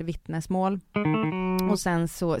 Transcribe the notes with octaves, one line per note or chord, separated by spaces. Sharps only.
G#3
D#3
A3
D#3
F#3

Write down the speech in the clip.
vittnesmål. Och sen så